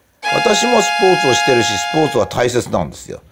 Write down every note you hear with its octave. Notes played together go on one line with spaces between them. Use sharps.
F5 G#5